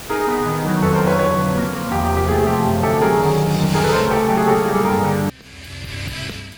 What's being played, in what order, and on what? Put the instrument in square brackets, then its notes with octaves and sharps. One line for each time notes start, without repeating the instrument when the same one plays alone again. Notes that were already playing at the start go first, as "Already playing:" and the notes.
[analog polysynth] D#4 [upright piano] G#4 A#4
[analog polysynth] B3
D#3
F#3
[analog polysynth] F2 [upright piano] A4 B4
[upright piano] A#4 C5
[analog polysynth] F#3
[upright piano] B4 C#5
[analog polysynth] F2 [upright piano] B4 C#5
[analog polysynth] D3
A#3
F3
[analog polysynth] E2 [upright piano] G4
[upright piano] G4
[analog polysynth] C3
[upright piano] G4
[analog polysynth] A3 [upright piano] G#4
[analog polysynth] F3 [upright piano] G4
[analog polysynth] F#2
[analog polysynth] D3 [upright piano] G4 A4
[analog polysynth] F#3 [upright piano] G#4 A#4
[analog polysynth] D#3
C2
C3
[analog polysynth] C#3 [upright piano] G#4 A#4
[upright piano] A4 B4
[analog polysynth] A3 [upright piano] A#4 C5
[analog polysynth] C#3 [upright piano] G4 A4
[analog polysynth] F#3 [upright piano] G4
[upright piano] G#4
[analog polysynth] A#3 [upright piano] G4 A4
[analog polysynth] G3 [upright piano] G#4
[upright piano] A4
[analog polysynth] G2 [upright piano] G#4 A#4
[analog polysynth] D3